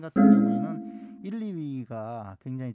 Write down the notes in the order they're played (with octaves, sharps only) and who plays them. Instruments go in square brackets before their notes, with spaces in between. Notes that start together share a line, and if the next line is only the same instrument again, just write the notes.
[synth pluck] G#3 A3 C4 C#4 E4 F5